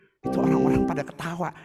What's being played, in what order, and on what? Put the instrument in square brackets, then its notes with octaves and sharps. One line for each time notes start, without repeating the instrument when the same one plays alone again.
[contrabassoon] C2 [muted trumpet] G4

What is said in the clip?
itu orang-orang pada ketawa